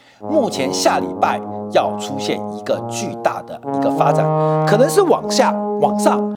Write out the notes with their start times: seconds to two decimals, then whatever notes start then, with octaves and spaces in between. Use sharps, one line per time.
0.22 G#2
0.52 F#2
0.84 F#2
1.15 G#2
1.46 G#2
1.78 G#2
2.08 G#2
2.71 A#2
3.65 C#3
3.97 D#3
5.22 G#3
5.84 G#3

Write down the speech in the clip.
目前下礼拜要出现一个巨大的一个发展，可能是往下、往上，